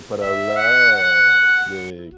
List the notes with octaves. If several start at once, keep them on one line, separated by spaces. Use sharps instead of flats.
E5
F#5
F#5